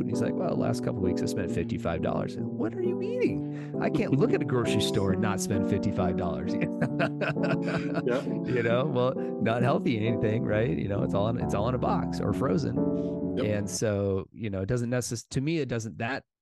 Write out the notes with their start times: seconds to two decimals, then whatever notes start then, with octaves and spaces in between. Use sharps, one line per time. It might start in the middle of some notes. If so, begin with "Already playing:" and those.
Already playing: B2
0.12 G#3 B3 D4
0.57 B2
1.02 G#3 B3 D4
1.48 A#2
1.93 G3 B3
2.39 A#2
2.84 G3 B3
3.28 D3
3.74 G3 C4 E4
4.19 D3
4.63 G3 C4 E4
5.09 F#3
5.53 A#3 D4
5.99 F#3
6.45 A#3 D4
6.90 D3
7.35 F3 A3 C#4 E4
7.80 D3
8.25 F3 A3 C#4 E4
8.70 F#3
9.16 B3 E4 G4 C5
9.60 F#3
10.05 B3 E4 G4 C5
10.51 D2
10.95 C3 F3
11.41 D2
11.86 C3 F3
12.31 F#2
12.76 C#3 F3 A3 D4
13.22 F#2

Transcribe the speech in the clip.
And he's like, well, last couple weeks I spent fifty five dollars, and what are you eating? I can't look at a grocery store and not spend fifty five dollars. yeah, you know, well, not healthy anything, right? You know, it's all in, it's all in a box or frozen. Yep. And so, you know, it doesn't necessarily, to me, it doesn't, that,